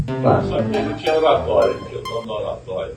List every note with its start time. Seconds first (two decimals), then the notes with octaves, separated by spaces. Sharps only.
0.08 C3
0.27 G2
0.41 G1
0.59 A2
0.74 G5
1.07 G5
1.36 E2
1.62 C6
2.05 C6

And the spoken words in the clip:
Tá? não sabia, não tinha oratório, não tinha dom da oratório.